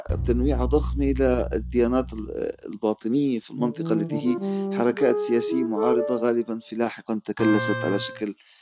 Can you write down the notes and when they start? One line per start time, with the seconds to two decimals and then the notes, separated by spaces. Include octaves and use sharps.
0.09 B1 F2
3.55 D3
3.76 E3
4.09 D3
4.24 F4
4.40 G3
4.97 G#4
5.48 E4
5.75 A4
5.97 D5
7.39 A#2 A#3 C5 D6